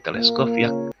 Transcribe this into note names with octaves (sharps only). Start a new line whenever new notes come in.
A#2 A#3
A#2 A#3
C#3 C#4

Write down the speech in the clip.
teleskop yang